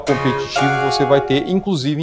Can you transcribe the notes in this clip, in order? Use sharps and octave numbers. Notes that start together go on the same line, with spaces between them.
C#3 F3 D#4
F#4 G#4 D5 F5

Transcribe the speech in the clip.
competitivo você vai ter, inclusive